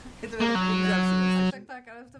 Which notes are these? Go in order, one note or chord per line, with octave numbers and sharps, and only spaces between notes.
A#3
F#3